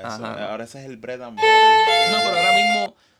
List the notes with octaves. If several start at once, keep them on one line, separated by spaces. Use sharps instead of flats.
A4
F5
F5